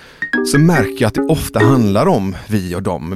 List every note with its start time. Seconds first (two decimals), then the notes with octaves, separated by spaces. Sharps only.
0.22 A#6
0.33 B3 D#4 G4 G#6
0.55 G#6
0.75 C#4 G4 A#6
1.18 C#4 G#4
1.60 C#4 E4 G#4 A#6